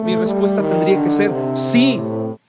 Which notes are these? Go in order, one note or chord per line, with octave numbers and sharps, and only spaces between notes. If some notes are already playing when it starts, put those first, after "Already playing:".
Already playing: A3
G3
D#3
D3
C3
A2